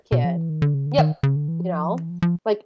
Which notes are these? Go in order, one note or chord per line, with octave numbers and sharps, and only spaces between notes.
B2
F3
E3
D#3
D3
C#3
D3
D#3
C#3
D3
E3
F3
E3
F3
F3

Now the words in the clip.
kid. Yep, you know, like